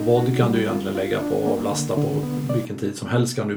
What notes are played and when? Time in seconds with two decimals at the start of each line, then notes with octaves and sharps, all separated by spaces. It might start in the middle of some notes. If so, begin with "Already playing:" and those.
Already playing: D#4
0.17 F#4
0.43 G3
0.69 F4
0.95 F4
1.20 D4
1.46 A#3
1.71 D3
1.97 D3
2.23 B3
2.49 D5